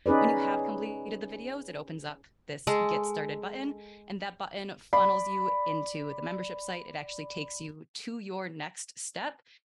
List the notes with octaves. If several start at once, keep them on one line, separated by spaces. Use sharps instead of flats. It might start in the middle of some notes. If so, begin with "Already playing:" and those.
C#4 D#4 G#4 B4 D5
G#3 A4
D5 B5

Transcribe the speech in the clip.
When you have completed the videos, it opens up this get started button, and that button funnels you into the membership site. It actually takes you to your next step,